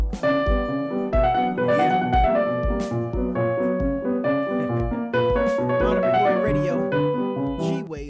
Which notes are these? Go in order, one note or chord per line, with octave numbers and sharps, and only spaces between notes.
C#3 D5
G3 B3
C#3
G3 B3
B2 E5
F#5
F#3 B3 F#5
B2 B4
D5
F#3 B3 F#5
F#5
B2 F#5
F#5
G3 A#3 E5
D5
B2
G3 A#3
A#2
F#3 B3
A#2 C#5
F#3 B3
C#3
G3 B3
C#3 D5
G3 B3
A#2
A#3
A#2 B4
A#3 C#5
B2
C#5
F#3 A#3 B4
C#5
B2 E5
F#5
F#3 A#3 D5
C#5
D3
G3 B3
D3 B4
G3 B3
C#3
E3 G3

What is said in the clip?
glory, glory. Yeah. Honor and Glory Radio. G Way